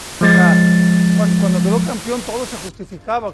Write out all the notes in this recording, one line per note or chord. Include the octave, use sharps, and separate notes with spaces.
F3 G#3 A6